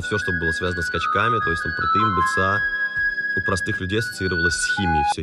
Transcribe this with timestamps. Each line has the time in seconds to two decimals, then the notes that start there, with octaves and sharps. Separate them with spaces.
0.03 F#6
0.22 G#6
0.42 G#6
0.62 F#6
0.81 F#6
0.94 E6
1.01 D#6
1.21 D#6
1.40 G#6
1.61 F#6
1.81 E6
2.00 C6
2.20 G#6
3.98 F#6
4.77 G#5